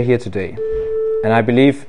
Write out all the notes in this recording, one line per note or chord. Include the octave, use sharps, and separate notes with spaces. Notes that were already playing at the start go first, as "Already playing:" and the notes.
A4